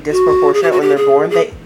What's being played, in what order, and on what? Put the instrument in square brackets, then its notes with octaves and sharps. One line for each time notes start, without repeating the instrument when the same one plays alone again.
[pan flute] F#4
G#4
G4
F#4
G4
G#4
G#4